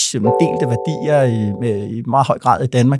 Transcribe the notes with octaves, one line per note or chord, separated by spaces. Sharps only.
G4 A4 B4 C#5 F#5 A5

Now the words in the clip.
en delte værdier i, med, i meget høj grad i Danmark.